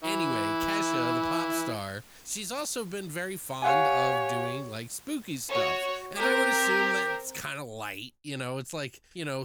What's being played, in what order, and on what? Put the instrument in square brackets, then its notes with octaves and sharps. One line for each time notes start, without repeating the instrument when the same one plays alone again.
[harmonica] E3 E4
[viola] G4 C#5 [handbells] F5 F#5 G#5
[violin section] F#4 C#5
[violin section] C4 A#4 [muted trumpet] G4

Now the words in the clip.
Anyway, Kesha, the pop star, she's also been very fond of doing like spooky stuff. And I would assume that it's kind of light, you know, it's like, you know,